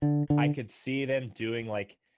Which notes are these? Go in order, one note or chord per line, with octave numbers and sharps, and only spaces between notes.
D3
D3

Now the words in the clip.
I could see them doing like,